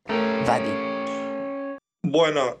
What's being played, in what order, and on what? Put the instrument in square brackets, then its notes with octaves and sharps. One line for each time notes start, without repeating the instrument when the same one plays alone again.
[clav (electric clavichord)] A3 A#4 [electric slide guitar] C#4 G4